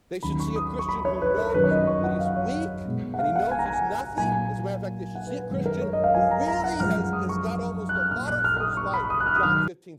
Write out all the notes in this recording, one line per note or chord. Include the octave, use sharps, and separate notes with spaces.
D#2 D#3 F#3 C#4 B5
C#6
D#6
C#6
B5
C#5
B4
A#4
F#2 D#3 F#3 C#4 B4
C#5
D#5
C#6
F#5
F5
C#5
B2 G#3 B3
F#5
F5
F#5
G#5
A#5
G#5
A#2 F#3 A#3 G#5
F#5
B4
B4
F#2 D#3 G#3
A#4
C#5
D#5
F5
G#5
A#5
A#5
F#5
F#2 F3 G#3 F6
D#6
C#6
F6
F#6
F6
A#2 F#3 A#3 F6
F#6
F6
F6
D#6
C#6
B5
D#6
F#6
F6
D#6
D#3 F#3 F6